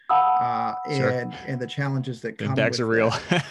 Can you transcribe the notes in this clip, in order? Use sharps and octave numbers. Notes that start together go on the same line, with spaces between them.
F5 F#5 A5 B5 D#6 E6